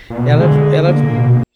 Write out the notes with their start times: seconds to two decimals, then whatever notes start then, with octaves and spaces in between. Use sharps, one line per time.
0.10 A#2
0.17 B2
0.33 D#3
0.39 D3 G#3
0.84 A#3
1.03 A#2
1.16 B2